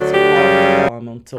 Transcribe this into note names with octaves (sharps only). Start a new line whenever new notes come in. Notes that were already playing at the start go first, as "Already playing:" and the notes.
Already playing: D2 D3 F#3 A3
G4
F#2 C#3 G3